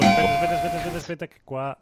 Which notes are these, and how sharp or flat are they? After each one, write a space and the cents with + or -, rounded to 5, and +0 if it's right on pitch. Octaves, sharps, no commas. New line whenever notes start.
F4 -15 G5 -40